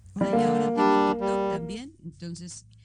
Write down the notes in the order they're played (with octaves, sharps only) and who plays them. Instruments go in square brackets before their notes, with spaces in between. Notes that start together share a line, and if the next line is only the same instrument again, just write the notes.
[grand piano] G3
[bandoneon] D3 [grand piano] A#3
[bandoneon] G3 D4
G3